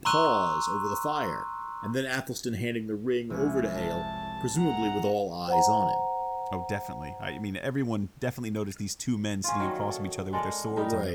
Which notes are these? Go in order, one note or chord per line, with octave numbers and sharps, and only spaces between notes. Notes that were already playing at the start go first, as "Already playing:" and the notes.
A#5 C6 C#6 E6 F#6 D#7
C2 C3 E3 F3 G#3 C#4
F#1 A5
F#5 A#5
C5 F#5 A#5
C#4 F4
D#3 F#3 G3 A#3
A4
G#3 A4 A#4 D5
G3 D#4 A#4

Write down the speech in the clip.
pause over the fire, and then Athelstan handing the ring over to Egil, presumably with all eyes on him. Oh, definitely. I mean, everyone definitely noticed these two men sitting across from each other with their swords on their